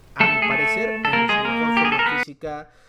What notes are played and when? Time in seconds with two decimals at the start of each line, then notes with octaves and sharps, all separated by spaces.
0.20 A3 A4
0.42 G#4
0.51 A3 A4
1.05 A4
1.13 A#3 A#4
1.29 G#3 G#4
1.45 A#3 A#4
1.77 G4
1.85 G#4
1.92 A4
1.99 A#4
2.06 B3 B4